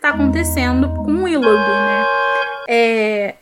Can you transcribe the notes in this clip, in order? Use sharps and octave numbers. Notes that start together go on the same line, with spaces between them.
E2 G#3 D#4
A#4 C#5 G#5 C6 C#6 G6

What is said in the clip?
tá acontecendo com o Willoughby, né? É,